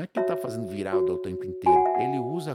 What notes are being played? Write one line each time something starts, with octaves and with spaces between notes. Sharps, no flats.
F#4 C#5 E5
F#4 C#5
F#4 C#5 G#5
F#5
E5
F#5